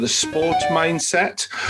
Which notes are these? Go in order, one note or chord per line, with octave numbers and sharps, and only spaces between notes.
D#4
C#5
G5
F#5
D5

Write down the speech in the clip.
the sport mindset?